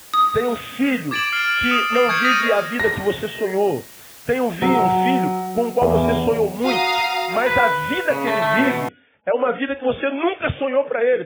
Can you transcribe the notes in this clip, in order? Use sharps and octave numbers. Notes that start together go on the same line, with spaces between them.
D#6
D6 G#6 A6 D7 E7 F#7
F6 C7
D#6 E7
C7 F#7
C#6 G6 G#6 C7 C#7
D#6 A6 A#6 D#7
A#6
F#3
E2
F#4 F5 A#5 D#6
B4
C#3
A3
A3
B2